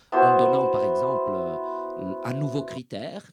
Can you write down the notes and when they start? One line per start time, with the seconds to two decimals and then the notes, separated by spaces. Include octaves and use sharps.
0.12 B3 E4 F#4 C5